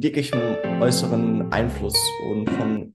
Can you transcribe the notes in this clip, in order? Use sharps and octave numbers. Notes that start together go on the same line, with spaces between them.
A4 D5
A2 F3 A3 C4 G4
C#2 G#2
A#4
A3 C4 C#4 D#4 F4 F#4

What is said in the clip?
jeglichem äußeren Einfluss und von